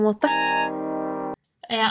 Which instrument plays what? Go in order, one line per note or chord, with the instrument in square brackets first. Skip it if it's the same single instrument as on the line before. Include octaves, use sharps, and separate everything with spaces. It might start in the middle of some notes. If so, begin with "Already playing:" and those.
[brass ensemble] D#3 G3 C4 D#4 G#5 A#5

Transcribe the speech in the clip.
en måte. ja.